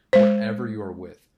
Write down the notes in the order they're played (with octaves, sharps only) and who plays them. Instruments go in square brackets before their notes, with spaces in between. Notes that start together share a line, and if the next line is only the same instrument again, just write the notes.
[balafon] G#3 C5